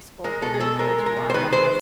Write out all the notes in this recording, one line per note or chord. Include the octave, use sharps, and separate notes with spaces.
G#3 A#4
B2 A4
G#4
B2 A4
G#3 A#4
G#3
A#4
B2
C5
D#3 B4
G#3 C5